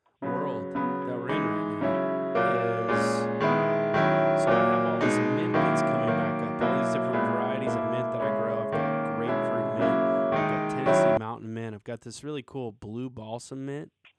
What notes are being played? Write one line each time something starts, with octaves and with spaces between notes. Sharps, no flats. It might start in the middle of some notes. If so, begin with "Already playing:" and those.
C#3 F#3 B3
C#3 F#3 B3
E3 G#3 D#4
C#3 F#3 C#4 E4
A#2 F#3 A#3
A#2 G#3 C#4
D#3 G#3 B3 E4
D#3 F#3 C#4 E4
A#2 F#3 A#3
B2 G#3 D#4
D#3 F#3 A#3 C#4 E4
D#3 F#3 A#3
B2 F#3 A#3 E4
A#2 G#3 B3 E4
B2 A#3 E4
C#3 G#3 C#4 E4
D#3 A#3 C#4
B2 G#3 C#4 E4
C#3 F#3 A#3 C#4 E4
D#3 G#3 D#4
D#3 F#3 C#4 E4